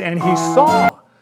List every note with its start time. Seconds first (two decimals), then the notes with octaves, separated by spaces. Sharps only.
0.21 E3 F#5 C6
0.67 F#2 A4 F5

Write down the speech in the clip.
and he saw.